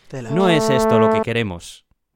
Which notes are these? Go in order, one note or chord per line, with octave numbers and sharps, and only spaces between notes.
A3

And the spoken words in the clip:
No es esto lo que queremos.